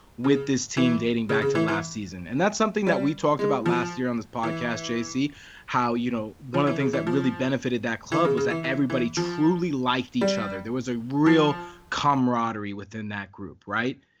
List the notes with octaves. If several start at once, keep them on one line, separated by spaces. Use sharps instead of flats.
C#3
E3
C#3
C#3
E3
E3
G3
G#3
F3
E3
F3
E3
C#3
E3
F3
E3
C#3
C#3
E3
E3
E3
F3
G3
F3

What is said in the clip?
with this team dating back to last season. And that's something that we talked about last year on this podcast, JC. How, you know, one of the things that really benefited that club was that everybody truly liked each other. There was a real camaraderie within that group, right?